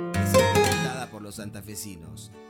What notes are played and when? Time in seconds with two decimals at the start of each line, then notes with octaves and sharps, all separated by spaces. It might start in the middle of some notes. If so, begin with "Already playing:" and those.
Already playing: F3
0.14 G2
0.34 C5
0.38 G2 A#4
0.55 G#4
0.64 E3 G4
0.72 G#4